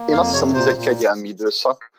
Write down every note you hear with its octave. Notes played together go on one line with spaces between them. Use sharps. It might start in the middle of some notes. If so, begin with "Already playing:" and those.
Already playing: A#3
F2 F5
C3 C#5
A#2 C5
A#2